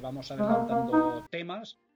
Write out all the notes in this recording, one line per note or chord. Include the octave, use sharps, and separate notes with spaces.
G#3
A#3
A#3
D#4